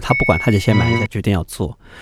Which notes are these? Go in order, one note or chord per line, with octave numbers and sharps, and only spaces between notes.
C#7
A#2 B5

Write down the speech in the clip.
他不管，他就先买一下，决定要做。